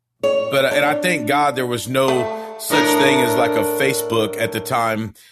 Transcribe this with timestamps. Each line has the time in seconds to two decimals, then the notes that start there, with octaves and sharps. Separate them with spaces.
0.23 C#5
0.71 D4
2.08 A3
2.70 A2 D4 A#4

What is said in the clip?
but and I thank God there was no such thing as like a Facebook at the time